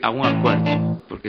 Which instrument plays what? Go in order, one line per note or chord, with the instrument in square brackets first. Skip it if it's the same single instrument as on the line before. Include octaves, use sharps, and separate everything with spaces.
[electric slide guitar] A2 C#4
E3
D4
D4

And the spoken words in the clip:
a un acuerdo, porque